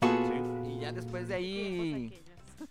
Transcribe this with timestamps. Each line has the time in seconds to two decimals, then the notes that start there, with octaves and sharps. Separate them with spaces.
0.02 A#2 B3 F4 F#4 G#4 A4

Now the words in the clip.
Sí. Y ya después de ahí...